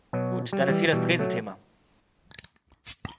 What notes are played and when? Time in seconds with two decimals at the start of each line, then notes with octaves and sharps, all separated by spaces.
0.13 B2 F#3
0.53 G3
0.60 F#3
0.68 E3 G3
0.93 B2 E3 G3
1.19 F#3 A3